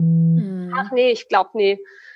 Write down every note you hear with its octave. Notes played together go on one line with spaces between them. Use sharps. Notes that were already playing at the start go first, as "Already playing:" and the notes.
Already playing: E3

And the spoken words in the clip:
mhm. ach nee, ich glaube, nee,